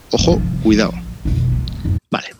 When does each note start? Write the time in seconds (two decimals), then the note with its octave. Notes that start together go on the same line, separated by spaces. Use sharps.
0.19 A2
0.32 C3 F3
0.69 A1
1.25 B1 F2
1.52 G#3 A#3
1.85 F2 G#2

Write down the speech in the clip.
Ojo, cuidado. Vale,